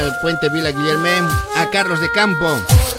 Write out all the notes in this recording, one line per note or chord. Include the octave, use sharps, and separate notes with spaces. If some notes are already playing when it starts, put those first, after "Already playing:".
F5
G4
G#4
A#4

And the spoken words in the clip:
El puente Vila Guillermé, a Carlos de Campo.